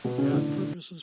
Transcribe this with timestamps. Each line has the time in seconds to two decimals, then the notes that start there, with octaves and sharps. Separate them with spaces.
0.04 B2 B3
0.18 C#3 C#4
0.32 A2 D3 E3 D4